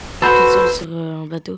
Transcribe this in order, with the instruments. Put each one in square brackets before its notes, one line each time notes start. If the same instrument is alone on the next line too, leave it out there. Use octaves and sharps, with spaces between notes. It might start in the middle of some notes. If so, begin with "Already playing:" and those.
[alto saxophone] F#4 [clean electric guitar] A4 C5 [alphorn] B4 [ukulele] B5